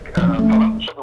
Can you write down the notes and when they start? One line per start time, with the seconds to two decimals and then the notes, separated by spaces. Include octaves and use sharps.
0.17 F3
0.28 C#4
0.39 A3